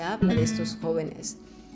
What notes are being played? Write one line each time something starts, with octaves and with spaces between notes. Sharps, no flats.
F#3
A#3
A2
A3